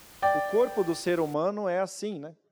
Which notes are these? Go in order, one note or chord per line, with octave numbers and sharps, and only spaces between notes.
D5 G5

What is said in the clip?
o corpo do ser humano é assim, né?